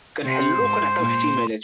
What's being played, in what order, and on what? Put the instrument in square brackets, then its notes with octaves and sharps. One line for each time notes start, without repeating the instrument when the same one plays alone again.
[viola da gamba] C3 [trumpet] C5
[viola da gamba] G#2
A#2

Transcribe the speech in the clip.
كنحلوا كنعطيو احتمالات.